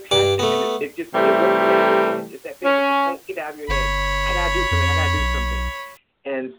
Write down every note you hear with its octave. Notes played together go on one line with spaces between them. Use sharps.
G2 D4 D6
A3 B3
C3 E3 G3 A3
C#4
G1 C#5 B5
F2
B1